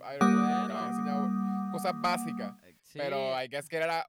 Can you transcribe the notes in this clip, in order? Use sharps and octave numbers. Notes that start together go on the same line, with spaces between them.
G3 A#3 F#5 D6 D#6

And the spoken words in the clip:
I don't know. Como que le había enseñado cosas básicas. Sí, Pero I guess que era.